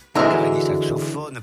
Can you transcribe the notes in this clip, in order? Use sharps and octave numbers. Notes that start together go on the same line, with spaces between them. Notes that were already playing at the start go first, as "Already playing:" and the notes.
D3 E3 G#3 F#4 A#4 E5 A#5